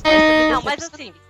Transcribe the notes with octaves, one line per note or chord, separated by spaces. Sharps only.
D#4